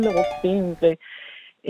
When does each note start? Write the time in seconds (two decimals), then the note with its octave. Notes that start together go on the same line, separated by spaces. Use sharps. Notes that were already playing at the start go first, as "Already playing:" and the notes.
0.03 F5
0.10 D5
0.17 F#5
0.24 F5
0.31 G#5